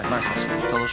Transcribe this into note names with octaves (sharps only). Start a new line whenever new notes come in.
A1 E2 C#3 F4 D#6
D#2 G#2 A6 B6 D#7
D3 F3 A#3 D4
D3 E3 A#3 D4 E4
F4 F#4 A#4 B4 D5
C6 F#6 B6 C7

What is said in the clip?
es más así. Todo